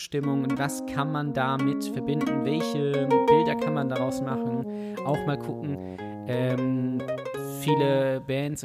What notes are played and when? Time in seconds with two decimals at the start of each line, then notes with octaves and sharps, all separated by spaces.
0.23 A#3 C#4
0.50 C#4
0.56 C4 D#4
1.25 A#3
1.59 G#3 C#4
1.92 A#3
2.21 C#4
2.26 A#3 D#4
2.60 C#5
2.94 C4 C#5
3.10 A#4
3.28 A#3 A#4
3.61 C5
3.95 C4 C#5
4.29 A#3
4.63 G#3
4.97 F#3 C5
5.14 G#4
5.31 A#2
5.65 F#2
5.98 G#2 G#4
6.33 C3 A#4
6.50 C#5
6.58 C5
7.00 C#5
7.08 D#5
7.18 C#5
7.25 C5
7.34 C#3 G#4
7.68 D#3 A#4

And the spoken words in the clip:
Stimmung und was kann man damit verbinden? Welche Bilder kann man daraus machen? Auch mal gucken, ähm, viele Bands